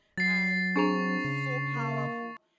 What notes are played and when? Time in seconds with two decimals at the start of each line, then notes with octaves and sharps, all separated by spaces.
0.18 F#3 A6 C7
0.76 C4 D4 G#4 A#5 C#6 F7
1.25 C#3
1.74 A#3